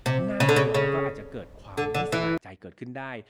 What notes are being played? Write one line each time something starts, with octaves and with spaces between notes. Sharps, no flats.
C3
C#3
D3
C#3
C#3
D3
D3
E3